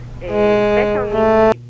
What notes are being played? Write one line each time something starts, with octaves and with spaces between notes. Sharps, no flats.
G#3
A3